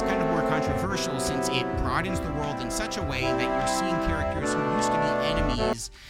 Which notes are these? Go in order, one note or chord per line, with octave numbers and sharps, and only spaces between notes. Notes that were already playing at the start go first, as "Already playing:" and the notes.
Already playing: F#2 F#3 A3 C4
C3 F#3 B3 E4
B2 G3 C4 E4
C3 G3 C4 E4
B2 A3 D4
B2 F#3 A3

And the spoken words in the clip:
kind of more controversial since it broadens the world in such a way that you're seeing characters who used to be enemies